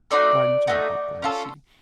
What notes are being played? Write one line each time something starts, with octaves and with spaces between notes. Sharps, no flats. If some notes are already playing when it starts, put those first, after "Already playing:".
A3 C4 D#4 F#4 D5
A3 C4 D#4 F#4
C#4 F4 A4